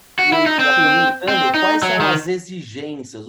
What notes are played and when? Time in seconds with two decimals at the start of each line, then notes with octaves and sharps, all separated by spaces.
0.19 F#4
0.33 E4
0.46 D#4
0.59 C4
1.28 C4
1.54 D#4
1.82 F#3
2.00 D#3